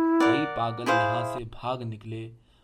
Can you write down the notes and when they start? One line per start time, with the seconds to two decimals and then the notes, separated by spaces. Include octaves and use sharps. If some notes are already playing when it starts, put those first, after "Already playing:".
Already playing: E4
0.20 A#4 D5 F#5
0.86 E4 G#4 C5 F5